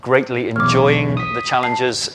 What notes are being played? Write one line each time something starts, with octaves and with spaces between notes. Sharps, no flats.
B1 E2 C#5 D6 F6
D#6 B6
A5 C7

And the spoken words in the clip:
greatly enjoying the challenges